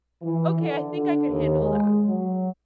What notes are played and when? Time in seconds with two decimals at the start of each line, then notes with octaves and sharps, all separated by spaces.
0.22 E3
0.59 D3
0.93 D3
1.29 D#2
1.60 G#3
2.05 F#3